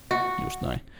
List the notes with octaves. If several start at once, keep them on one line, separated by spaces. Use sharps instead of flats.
F#4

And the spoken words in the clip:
Just näin.